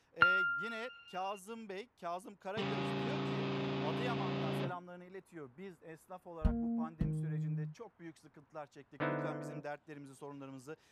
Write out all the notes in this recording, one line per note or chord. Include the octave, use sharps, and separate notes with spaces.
F6
C#3 G3
A#3
D#3
D3 B3 D#4 E4 C5